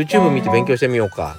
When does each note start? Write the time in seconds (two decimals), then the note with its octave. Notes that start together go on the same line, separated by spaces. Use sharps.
0.11 F#3 A3 C#5 F#5 B5
0.46 C#5 F#5 B5